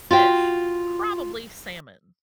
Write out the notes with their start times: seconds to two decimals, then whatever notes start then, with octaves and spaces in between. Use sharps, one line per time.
0.11 F4 F#4 G5